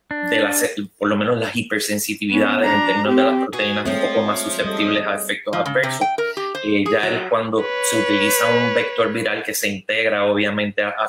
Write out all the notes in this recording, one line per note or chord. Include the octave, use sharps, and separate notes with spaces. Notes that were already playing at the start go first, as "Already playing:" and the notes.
D4
B3 C#4
D4 A#5
C4 G4
F#4 G#4 B4
F3 G#3 A3 C4 G#4 C#5 E5
G#2 G3 A4 D#5 D#6
F3
C#3
C3
G5
A#4
G4
C5
G#4
F#3
B4 C#5